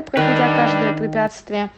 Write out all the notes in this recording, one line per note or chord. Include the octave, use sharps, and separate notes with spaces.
D#3 D4 B4